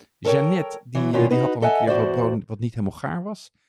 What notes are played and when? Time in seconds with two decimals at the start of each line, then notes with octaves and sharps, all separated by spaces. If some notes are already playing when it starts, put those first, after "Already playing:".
0.25 A4 A#4 C#5 G5
0.95 E3 F#3
1.13 G2 B2 D#3 A3 C#4 F4
1.31 D#4 F#4 B4
1.62 A4 D#5 E5 F#5 G#5
1.87 E2 F#4 C5 D5